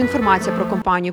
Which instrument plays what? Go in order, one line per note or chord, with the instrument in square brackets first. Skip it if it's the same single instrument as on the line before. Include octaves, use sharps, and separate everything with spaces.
[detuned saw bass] F#2 [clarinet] B4
[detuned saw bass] C#2 [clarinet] A4
[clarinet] F3 [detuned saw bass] A3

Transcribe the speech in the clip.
інформація про компанію.